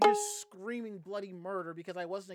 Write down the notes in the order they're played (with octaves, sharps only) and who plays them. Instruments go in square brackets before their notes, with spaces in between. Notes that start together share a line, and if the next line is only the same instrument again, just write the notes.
[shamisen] G#4 G#5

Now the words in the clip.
just screaming bloody murder because I wasn't